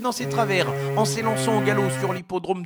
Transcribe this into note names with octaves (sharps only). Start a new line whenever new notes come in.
C#3
C3